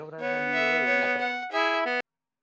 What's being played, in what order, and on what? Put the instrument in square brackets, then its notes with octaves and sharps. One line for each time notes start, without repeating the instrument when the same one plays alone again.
[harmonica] B3 [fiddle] C#5
[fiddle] E5
C#5
F#5
[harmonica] E4 G#4 [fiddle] E5
[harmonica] B3